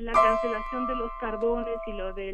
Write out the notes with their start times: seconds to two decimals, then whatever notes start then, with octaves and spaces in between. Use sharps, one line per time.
0.14 E5 C6 D6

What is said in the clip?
la cancelación de los cardones y lo de